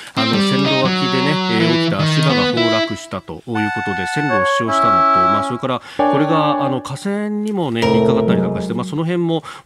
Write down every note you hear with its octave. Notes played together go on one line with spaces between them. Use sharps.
C4
G3
D#4
F#3
E3
D#3
B3
E4
F#5 A5
C#5
C#4 E4
D4 A#4 C#5 D5 G5 G#5
F1 A2 A3 A#4 F7
F#3 G#3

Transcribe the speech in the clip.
あの、線路脇でね、えー、起きた足場が崩落したということで、線路を使用したのと、まあ、それから、これが、あの、河川にもね、引っかかったりなんかして、まあ、その辺も、